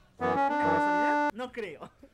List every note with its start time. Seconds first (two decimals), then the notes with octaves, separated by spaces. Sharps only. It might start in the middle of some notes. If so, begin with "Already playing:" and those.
0.20 F#2 E3 B3
0.35 C#4
0.49 D4
0.63 F#2 E3